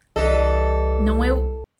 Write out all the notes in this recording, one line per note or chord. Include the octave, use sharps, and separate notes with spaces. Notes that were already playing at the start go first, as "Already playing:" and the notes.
C2 E3 G3 A4 D#5